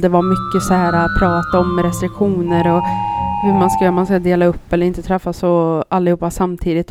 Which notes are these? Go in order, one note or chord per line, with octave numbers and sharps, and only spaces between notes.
A#2 F#3 D6 E6
B2 G3 D#6 F6
G2 E3 G3 E6 F#6
G#2 F3 D#6 F6
E2 B2 G3 C6 D6
A2 F3
G#2 D#3 G3
G2 D3 F3 G#5 A#5
A2 F#3 G#5 A#5
E2 B2 F#3
A2 E3 G3 G5 A5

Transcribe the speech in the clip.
Det var mycket så här äh, prat om restriktioner och hur man ska göra, man ska dela upp eller inte träffas så allihopa samtidigt.